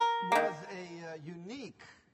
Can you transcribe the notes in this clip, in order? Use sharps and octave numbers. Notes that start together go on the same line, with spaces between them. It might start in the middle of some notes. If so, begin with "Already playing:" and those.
Already playing: A#4
D#3 A#3